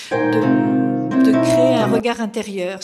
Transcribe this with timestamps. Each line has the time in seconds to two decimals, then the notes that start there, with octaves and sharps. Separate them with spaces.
0.11 A#2 D#3 A#4 C5 G5 G#5
0.41 C3 D#3 C4 F4
1.11 C4 D4 E4 C5 C#5
1.33 B2 C#4 D#4 E4 E5
1.79 C3 G#3 F#4 G4 B4 D#5